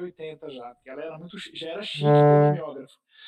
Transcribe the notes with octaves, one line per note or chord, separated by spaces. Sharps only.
D3